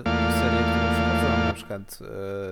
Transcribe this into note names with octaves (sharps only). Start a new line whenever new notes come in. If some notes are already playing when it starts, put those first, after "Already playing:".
E2 A3 A#3 F4 D5 F5